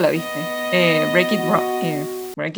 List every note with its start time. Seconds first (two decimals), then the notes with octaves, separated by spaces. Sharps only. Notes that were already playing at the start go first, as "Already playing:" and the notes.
0.13 B3 D#5
1.31 F#4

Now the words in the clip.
la viste. Eh, Break It, eh, Break